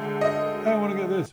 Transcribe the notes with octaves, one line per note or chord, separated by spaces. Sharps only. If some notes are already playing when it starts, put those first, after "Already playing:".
Already playing: D2 D3 G#3
D#5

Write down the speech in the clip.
Hey, I want to get this.